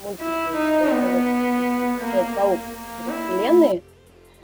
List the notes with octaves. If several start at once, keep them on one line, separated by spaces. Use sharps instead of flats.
E4
D#4
B3
A#3
A#3
A#3
E4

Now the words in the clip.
мультике Человек-паук Человек через вселенные.